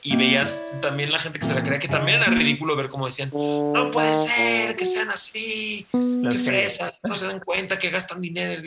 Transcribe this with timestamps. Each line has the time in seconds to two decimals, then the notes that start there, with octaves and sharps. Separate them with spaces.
0.10 A#3 C4 F#4 D#5
0.42 E4 C#5 D5
1.41 A#2 E3 C4 C#4 F4 A4
1.89 C#3 E4 F4 D#5
2.26 A#3 B3 F#4
3.33 D3
3.95 D#3
4.37 A#2
4.78 F#4
5.94 B3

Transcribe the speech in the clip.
Y veías también la gente que se la creía que también era ridículo ver cómo decían, no puede ser que sean así, Los que fresas, no se dan cuenta que gastan dinero.